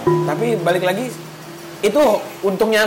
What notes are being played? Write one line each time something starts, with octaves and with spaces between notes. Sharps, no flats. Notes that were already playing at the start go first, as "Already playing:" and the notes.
D#3 F4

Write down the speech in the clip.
tapi balik lagi itu untungnya